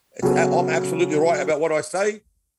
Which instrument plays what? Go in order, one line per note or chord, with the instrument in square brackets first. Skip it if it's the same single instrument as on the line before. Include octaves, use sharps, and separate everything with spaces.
[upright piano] C#3 F#3 B3 F#4 A4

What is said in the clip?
it's I'm absolutely right about what I say.